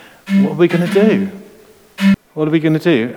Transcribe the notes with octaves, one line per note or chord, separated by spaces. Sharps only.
G3
F#3
A3
G3
G3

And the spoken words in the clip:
What are we going to do? What are we going to do?